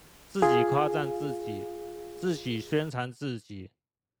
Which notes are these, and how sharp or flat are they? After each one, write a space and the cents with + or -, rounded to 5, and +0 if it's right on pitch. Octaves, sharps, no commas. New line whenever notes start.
F4 +0 G#4 +0 F5 +0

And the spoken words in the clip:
自己夸赞自己，自己宣传自己，